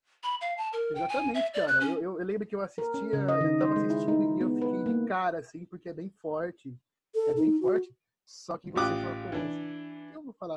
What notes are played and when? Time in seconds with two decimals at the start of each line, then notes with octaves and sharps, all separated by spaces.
0.23 B5
0.41 F5
0.57 A5
0.73 A#4
0.95 G5
1.09 G#5
1.35 E5
1.54 D5
1.68 F#6
1.80 C#4
2.78 A#4
2.94 C#4
3.13 C#3
3.29 D#5
3.41 D#3
3.61 C5
3.76 G#3
3.90 E4
4.08 D#4
4.41 B3
4.62 B4
4.86 A#3
7.15 A4
7.37 D#4
7.61 F#4
8.75 A1 F4 G4 D6 D#6 F#6
9.32 E3 D4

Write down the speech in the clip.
Exatamente, cara. Eu, eu, eu lembro que eu assistia, eu estava assistindo e eu fiquei de cara, assim, porque é bem forte. É bem forte. Só que você fala, pô, mas que eu vou falar?